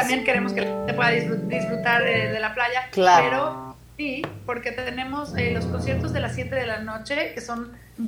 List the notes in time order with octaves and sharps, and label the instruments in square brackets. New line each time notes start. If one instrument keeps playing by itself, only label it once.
[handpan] A4
G3
A4
C#3
E3
F#3
E5
C5
A#2
[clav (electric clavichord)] C3
[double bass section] F2 G#2 B2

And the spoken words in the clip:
también queremos que la gente pueda disfrut- disfrutar eh, de la playa. Claro. Pero sí, porque tenemos eh, los conciertos de las 7 de la noche, que son un